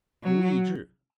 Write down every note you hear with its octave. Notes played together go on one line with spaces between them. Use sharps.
F#3